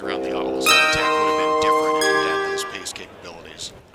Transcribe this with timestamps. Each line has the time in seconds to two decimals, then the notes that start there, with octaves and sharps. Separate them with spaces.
0.02 C2
0.66 D#3 A#4 D#6 E6 G6
1.01 C6
2.01 G4 G#6